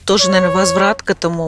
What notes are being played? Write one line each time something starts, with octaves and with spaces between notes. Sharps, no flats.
C#5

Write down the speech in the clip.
тоже, наверное, возврат к этому